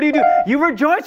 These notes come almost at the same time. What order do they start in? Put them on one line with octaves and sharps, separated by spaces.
D#5 F#5 F5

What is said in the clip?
do you do? You rejoice.